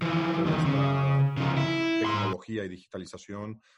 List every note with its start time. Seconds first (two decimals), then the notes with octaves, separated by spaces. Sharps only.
0.02 E3 F3
0.46 C#2 D#3
0.66 C#3
1.37 C#3 F3
1.57 E4
2.05 G#2 C6